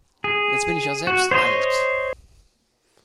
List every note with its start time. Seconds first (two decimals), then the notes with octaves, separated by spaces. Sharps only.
0.24 G#4
1.07 F#4
1.31 C5 C#5 D#5 C6